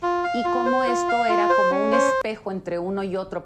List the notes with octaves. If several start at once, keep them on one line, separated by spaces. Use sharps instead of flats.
F4
F5
F4
C5
F4
F5
F4
C5
C#4
C5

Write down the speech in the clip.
y cómo esto era como un espejo entre uno y otro.